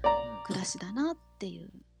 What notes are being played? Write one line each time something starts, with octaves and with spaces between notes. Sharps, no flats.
D5 A#5